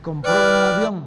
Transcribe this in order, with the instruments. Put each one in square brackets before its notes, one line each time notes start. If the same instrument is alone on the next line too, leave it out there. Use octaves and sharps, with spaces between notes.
[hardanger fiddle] E4 D5 [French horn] B4 [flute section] G5 F6 F#6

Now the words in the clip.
compró un avión